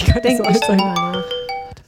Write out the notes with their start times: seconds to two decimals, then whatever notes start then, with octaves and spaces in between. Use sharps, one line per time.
0.10 E5
0.27 E5
0.44 A4 G5
0.62 D5 A5
0.79 G5 B5
0.96 G5 D6
1.14 B4
1.31 B4
1.49 G5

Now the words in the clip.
ich gar nicht Denk so alt nicht sein. drüber nach.